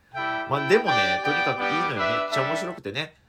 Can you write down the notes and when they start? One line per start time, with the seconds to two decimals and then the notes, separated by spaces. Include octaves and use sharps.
0.14 G3 E4 A4 E5 G5
0.49 E4 A4 G5
0.85 D4 G4 D5 G5
1.22 B3 G4 D5 G5
1.58 G3 B3 G4 D5 G5
1.94 D4 B4 E5
2.30 G3 D4 A4 E5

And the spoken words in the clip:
まあ、でもね、とにかくいいのよ。めっちゃ面白くてね。